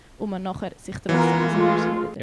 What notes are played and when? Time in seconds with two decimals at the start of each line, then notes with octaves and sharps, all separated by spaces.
1.09 E3 B3 F4 A#4
1.50 G#3 A3 F4